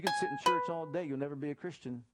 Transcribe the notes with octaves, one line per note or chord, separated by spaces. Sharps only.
G#5
B4